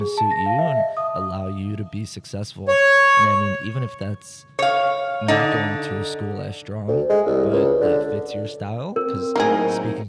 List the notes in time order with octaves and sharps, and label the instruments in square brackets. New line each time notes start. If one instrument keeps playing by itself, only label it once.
[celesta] G#4
A5
A#6
F5
E5
D#5
D#6
[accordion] C#5
[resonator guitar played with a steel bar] C#5 F5
D3 D#4
[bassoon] D2
G#3
C2
C#2
D3
[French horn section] C4 [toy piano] A#4
[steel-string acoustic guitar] A2 F#3 D#4 [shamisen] A#3 G#4